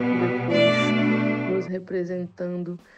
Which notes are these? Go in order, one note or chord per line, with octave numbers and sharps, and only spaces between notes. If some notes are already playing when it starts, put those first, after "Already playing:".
Already playing: B2 G3 B3
B2 A3 D4 D5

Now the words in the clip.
depois, nos representando